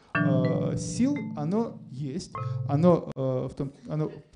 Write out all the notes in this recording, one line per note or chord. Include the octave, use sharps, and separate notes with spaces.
A#2 D3 E3 F#3 D4
B4
A3
A2 C3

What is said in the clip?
Э, сил, оно есть, оно, э, в том, оно